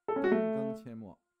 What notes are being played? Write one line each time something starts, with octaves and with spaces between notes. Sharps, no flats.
A4
C#4
F#4
A3